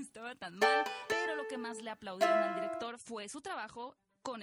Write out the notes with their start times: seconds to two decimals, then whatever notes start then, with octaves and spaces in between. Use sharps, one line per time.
0.61 A4 D5 G5 A5
0.86 B4
1.10 A4
2.21 E4 F4 E5